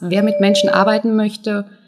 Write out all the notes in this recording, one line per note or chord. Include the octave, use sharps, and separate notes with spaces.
D5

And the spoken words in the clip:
Wer mit Menschen arbeiten möchte,